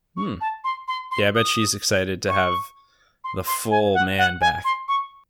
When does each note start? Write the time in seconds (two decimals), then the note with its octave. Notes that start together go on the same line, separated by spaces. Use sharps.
0.17 C#6
0.41 A5
0.64 C6
0.88 C6
1.11 C6
1.35 D#6
2.29 C#6
3.24 C6
3.47 C6
3.71 G#5
3.94 F#5
4.18 F#5
4.41 G#5
4.64 C6
4.88 C#6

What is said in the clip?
Hmm. Yeah, I bet she's excited to have the full man back.